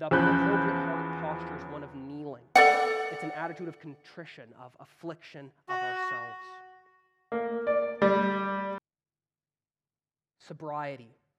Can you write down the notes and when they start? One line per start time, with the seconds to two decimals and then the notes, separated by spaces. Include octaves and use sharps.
0.11 E2 F3 C#4 B5 F#6 G6
2.55 A4 D5 F#5
5.69 F#4
7.32 A#3
7.67 D5
8.02 G3